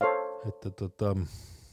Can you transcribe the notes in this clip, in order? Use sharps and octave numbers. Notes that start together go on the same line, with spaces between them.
A4 C5 C#5 F5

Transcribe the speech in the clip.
Että tota,